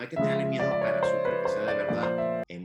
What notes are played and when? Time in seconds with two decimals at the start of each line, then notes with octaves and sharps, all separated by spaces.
0.16 C#3 F3 G#3 E5
0.60 D5
0.71 D5
0.81 C#5
1.03 C5
1.25 B4
1.45 C5
1.68 D5
1.89 A#2 F3 A#3 D5
2.03 C5
2.18 E5